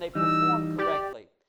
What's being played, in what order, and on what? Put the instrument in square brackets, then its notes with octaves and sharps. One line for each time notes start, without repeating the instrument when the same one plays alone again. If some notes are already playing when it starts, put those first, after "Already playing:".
[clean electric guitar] E3 G3 D#4 [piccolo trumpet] E6
[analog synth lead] G4 [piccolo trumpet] D5